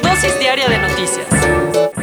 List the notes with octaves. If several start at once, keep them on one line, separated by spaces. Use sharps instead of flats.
C#5 D#5
G4
B3 C#4 F#4 B4
D3 D#3 F3 C#4
E3 A4 C#5 D5 F#5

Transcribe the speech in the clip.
Tu dosis diaria de noticias.